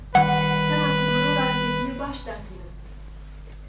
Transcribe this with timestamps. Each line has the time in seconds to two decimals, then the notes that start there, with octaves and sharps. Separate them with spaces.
0.15 D#3 G3 B4 F#5